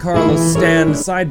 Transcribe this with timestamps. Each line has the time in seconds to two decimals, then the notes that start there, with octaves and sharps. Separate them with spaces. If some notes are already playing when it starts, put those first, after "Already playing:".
0.14 A3 E4 F4 G#4
0.29 E3
0.55 E4 G#4 A#4 C#5
0.87 G#3 D4